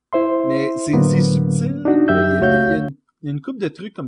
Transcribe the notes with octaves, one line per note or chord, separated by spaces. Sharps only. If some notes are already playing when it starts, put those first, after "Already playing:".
E4 C5 E5 C6
A2 D3 F#3 A#3 B3
D4 D#4 F#4
F#2 G4 E5 E6 G6
C#2 A3 F#4 C#5 F5 G6